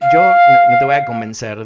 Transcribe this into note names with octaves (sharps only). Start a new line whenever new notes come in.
F5